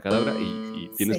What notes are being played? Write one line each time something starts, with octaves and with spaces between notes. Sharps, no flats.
A2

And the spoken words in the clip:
cadabra y, tienes